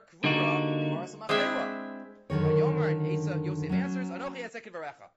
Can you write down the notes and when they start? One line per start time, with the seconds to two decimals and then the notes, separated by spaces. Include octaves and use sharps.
0.24 D3 G3 A#3 D#4 F#4
1.29 G#3 C4 D4 E4 E5
2.30 F#2 D3 D#3 C#5
3.69 F#3 C#4